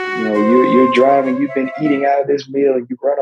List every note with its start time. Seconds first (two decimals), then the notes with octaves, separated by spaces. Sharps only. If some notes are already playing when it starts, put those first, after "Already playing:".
Already playing: F#4
0.35 C5
0.99 C5
1.07 C#5
1.16 C5
1.23 C#5
1.48 E5
1.64 E5
1.73 F5
1.84 E5